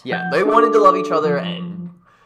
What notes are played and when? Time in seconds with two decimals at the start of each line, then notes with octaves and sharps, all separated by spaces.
0.11 F3 F#5 G6
0.45 D4 F#4 A4 E5 D6
1.24 F3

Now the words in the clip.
yeah, they wanted to love each other and